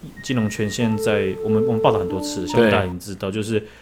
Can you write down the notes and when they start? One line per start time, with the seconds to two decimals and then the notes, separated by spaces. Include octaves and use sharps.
0.16 A#6
0.79 A4
2.09 D4
2.49 A#5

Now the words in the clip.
金融权现在我们我们报道很多次，相信大家已经知道，就是